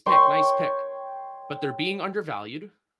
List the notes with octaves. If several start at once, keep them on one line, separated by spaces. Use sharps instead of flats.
C#5 G5 C6 C#6